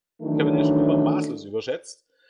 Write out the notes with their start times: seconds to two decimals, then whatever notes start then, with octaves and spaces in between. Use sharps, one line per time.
0.22 D#3 E3 F#3 A3 C#4 D4